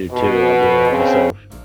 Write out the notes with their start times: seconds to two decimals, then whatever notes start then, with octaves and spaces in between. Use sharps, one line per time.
0.11 B2
0.89 C#3 C4